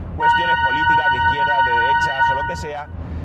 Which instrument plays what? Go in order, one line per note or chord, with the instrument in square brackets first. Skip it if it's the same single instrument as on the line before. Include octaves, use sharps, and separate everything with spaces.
[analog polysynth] A#5 F#6